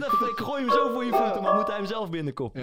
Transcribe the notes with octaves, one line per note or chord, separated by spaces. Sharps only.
D6
A#4 B4 D5 C6 C#6
G#4 A4 E5 G5 A#5
D5 D#5 B5 C#6 D6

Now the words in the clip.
Dat- ik gooi hem zo voor je Ja. voeten, maar moet hij hem zelf binnenkoppen.